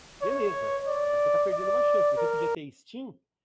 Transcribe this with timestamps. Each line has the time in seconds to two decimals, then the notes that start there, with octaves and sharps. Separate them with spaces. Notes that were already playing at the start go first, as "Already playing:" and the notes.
0.22 C#5
0.87 D5
1.52 D5
2.17 A#4